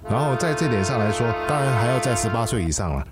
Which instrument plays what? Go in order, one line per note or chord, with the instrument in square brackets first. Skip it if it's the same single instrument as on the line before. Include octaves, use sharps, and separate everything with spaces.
[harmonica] A3 D#4 F4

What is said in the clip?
然后在这点上来说，当然还要在十八岁以上了。